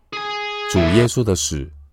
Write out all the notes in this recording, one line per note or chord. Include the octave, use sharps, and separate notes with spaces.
G#4 G#5
A2 D3 E5